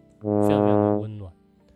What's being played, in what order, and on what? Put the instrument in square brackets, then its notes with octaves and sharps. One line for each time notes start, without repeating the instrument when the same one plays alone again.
[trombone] G#2